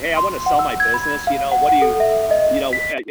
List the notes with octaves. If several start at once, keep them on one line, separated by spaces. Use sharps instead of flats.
C6
F#5
E6
G#6
B5
F5
F#5
F#5
A4
E5
D#5
B6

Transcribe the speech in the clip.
hey i want to sell my business. You know what do you you know uh,